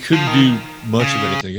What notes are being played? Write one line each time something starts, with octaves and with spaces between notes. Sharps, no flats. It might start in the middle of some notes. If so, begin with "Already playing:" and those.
F3
D#3
C#3